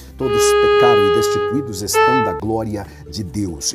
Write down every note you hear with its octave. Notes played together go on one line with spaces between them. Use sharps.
G#4
A4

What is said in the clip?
Todos pecaram e destituídos estão da glória de Deus.